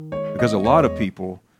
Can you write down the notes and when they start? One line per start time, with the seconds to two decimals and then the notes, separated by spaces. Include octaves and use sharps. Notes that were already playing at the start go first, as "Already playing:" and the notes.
Already playing: D#3
0.12 G#3 C#5
0.29 G#3
0.39 D#5
0.48 B3
0.65 E2 C#5
0.82 G#3